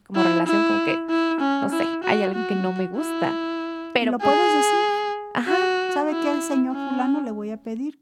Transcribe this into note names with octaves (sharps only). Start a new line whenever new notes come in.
E4
E4
E4
C#4
E4
F#4
F#4
E4
G#4
F#4
E4
C#4